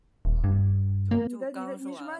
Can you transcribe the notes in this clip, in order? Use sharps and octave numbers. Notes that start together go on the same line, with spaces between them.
D#1
G2
A#3